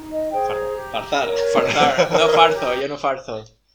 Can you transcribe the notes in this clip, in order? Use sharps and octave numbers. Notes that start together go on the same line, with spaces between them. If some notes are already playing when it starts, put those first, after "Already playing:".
Already playing: D#4
D#5
G#4 C5 G5
A#5
G4
A#4 C#5
G4
A#4 C#5
G4 A#5